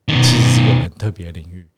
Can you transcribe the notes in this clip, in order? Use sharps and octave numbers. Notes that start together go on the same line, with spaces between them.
B2 D#3